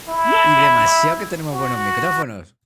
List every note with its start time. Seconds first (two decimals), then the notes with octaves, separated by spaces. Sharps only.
0.09 E4
1.53 F#4